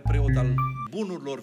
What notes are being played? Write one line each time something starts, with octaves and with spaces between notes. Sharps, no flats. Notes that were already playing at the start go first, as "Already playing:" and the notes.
A1
C3
D6